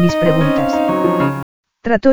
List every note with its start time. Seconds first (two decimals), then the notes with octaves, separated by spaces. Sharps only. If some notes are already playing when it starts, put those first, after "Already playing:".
Already playing: D#5
0.09 D#4
0.26 C4
0.41 C#4
0.57 F5
0.73 D#4
0.88 F#3 C#5
1.04 F3
1.20 C#3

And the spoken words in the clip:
mis preguntas. Trato